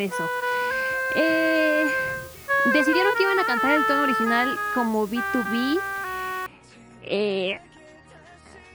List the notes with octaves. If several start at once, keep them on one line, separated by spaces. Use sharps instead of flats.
B4
B4
C5
C#5
C5
C5
B4
A#4
A4
A#4
A4
A#4
A4
G#4
G#4
G4
G4
G4
F#4